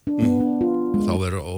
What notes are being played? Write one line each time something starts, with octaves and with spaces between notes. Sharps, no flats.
D4
B3
D4
F4
G#3